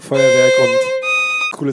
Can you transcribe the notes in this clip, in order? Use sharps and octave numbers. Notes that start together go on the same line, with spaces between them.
C5
D#6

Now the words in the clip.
Feuerwerk und coole